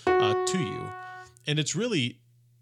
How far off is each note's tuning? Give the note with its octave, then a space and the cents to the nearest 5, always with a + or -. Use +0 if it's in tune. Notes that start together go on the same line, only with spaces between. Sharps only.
F#4 -10